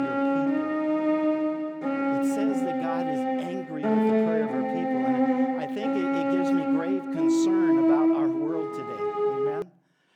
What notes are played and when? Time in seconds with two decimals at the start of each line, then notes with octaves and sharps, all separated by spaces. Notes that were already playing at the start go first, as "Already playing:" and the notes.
Already playing: C#4
0.49 D#4
1.83 C#4
2.49 C4
3.83 A3
4.50 C4
5.83 C#4
7.17 E4
8.51 G#4